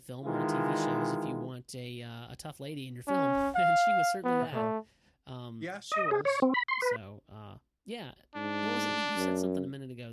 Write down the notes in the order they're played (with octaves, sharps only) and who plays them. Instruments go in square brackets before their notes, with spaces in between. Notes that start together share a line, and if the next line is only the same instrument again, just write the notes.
[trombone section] D#3 E3 G#3 F4
[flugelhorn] C#4
F5
B3
A3
[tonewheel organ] D#5
G#4
C#5
C4
B5
C6
B4
[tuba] G#2 [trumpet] D4
[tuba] F#2